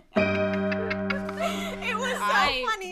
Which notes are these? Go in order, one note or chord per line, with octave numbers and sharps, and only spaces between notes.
G2 D#5 D7 D#7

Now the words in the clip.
it was so I funny.